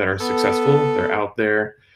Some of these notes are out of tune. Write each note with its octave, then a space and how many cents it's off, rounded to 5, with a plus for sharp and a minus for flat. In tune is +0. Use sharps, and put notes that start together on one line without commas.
B3 +0 A4 +0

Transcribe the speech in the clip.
are successful. They're out there.